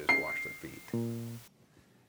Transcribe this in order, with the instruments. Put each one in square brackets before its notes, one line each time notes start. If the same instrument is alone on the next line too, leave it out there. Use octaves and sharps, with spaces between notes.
[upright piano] C7
[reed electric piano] A#2